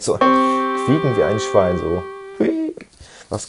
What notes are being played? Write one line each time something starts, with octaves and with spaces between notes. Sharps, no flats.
C4 G4 C#6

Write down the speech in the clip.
so quieken wie ein Schwein, so was